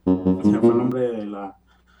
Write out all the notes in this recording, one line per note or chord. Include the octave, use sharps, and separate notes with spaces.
F#2
F#2
G#2
A#2